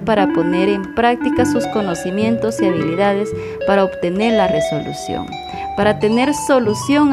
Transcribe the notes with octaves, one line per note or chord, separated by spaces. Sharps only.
D4
E4
D4
E4
D4
E4
D4
C#5
F#5
G5
D5
C#5
E4
G4
A4
A4
C#5
F#5
E5
E5
F#5
G5
A5
B5
A5
B5
C#6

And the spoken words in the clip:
para poner en práctica sus conocimientos y habilidades para obtener la resolución, para tener solución